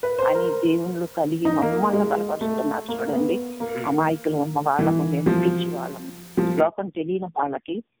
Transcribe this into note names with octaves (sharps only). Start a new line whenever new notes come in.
B4
C5
A#4
D#4
A#3
G#3
A3
A#3
B3
A#3
E3
F3
F3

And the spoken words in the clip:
అని దేవుళ్ళు కలిగి మమ్మల్ని బలపరుస్తున్నారు చూడండి. అమాయకులు ఉన్న వాళ్ళము నేను పిచ్చి వాళ్ళము. లోకం తెలియని వాళ్ళకి